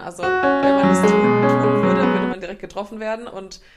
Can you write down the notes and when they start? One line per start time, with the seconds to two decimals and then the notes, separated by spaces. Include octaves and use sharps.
0.23 F#4
0.43 C#4
0.63 C#4
0.83 F#3
1.03 G#3
1.24 B2
1.43 C#4
1.63 G#3
1.83 F#3
2.03 B3